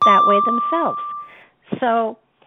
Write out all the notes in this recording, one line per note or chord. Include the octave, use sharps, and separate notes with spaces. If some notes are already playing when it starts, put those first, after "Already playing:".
D6